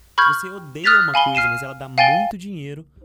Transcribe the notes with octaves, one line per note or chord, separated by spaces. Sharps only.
B5 C#6 F6 G6 G#6
D#6 F6 F#6 A6 B6 F7
F5 G#5 B5 G7
F6 C7 D#7 E7
F5 G5 G#5 A6 D#7 G7